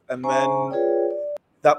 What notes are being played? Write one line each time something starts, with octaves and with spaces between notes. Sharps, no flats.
D4 C5 E5 G#5 A#5 C#6
F4 G#4 B4 C#5 D5 G5
D5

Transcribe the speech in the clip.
and then that